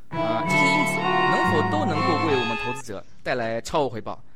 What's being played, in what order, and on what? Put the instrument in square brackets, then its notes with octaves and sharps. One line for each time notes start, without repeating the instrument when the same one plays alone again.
[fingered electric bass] D#3 E3 [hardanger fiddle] E4 [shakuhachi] B5
[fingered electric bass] D3 F#3 [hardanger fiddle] A4 E5 [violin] C#7
[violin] F4 F#4 [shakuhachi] F#5 [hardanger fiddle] A#5
[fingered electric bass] G#2 F#3
[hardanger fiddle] C4 C6 [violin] A4 C#6
[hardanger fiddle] G#4 [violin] A5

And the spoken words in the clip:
啊，这些因子能否都能够为我们投资者带来超额回报？